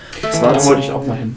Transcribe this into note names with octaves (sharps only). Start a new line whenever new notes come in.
A3
E3
D3
C#3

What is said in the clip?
Das war da zu, wollte ich auch mal hin.